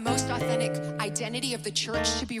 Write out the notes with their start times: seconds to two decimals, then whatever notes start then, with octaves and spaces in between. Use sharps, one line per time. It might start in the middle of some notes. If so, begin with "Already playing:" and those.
0.07 G#1 G#3 C4 E4 A4
0.40 D3 D#3 C5
1.94 D#2 A3 A#3 D#4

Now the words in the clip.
most authentic identity of the church to be